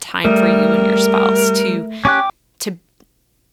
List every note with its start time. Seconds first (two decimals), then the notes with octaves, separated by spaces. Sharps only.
0.25 G3 A3 A#4
2.05 C#4 G4 G5 D6 F#6